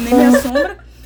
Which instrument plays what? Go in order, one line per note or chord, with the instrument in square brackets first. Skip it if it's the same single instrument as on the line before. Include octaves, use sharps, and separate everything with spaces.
[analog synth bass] B3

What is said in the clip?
nem minha sombra.